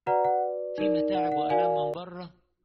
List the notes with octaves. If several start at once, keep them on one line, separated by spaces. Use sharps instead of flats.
F#4 B4 D5 F#5 A#5
F#5
D#4 A#4 D5
F#5
F#5
F#4 A#4 D5 F5 G#5